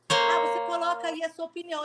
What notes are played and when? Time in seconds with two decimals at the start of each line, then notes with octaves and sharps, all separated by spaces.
0.10 A#3 C5 C#5